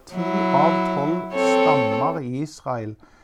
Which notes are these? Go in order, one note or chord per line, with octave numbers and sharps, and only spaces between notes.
F#3 E4
C4 A4 C#5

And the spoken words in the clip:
ti av tolv stammer i Israel